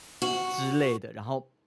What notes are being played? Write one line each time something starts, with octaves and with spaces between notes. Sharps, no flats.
F#4